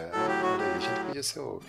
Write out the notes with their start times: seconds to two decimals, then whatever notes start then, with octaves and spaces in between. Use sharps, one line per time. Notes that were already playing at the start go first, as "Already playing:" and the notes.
0.13 A2 F#3 A4
0.28 G4
0.43 F#4
0.58 G4
0.81 G4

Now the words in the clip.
É, olha aí, a gente podia ser o.